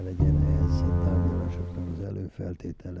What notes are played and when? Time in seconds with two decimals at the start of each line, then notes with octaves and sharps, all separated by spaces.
0.19 D#1 F2 D3